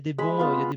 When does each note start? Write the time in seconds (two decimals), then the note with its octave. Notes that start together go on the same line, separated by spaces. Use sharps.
0.18 G#3 B5
0.39 B3 F4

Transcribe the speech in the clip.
des bons euh, il y a des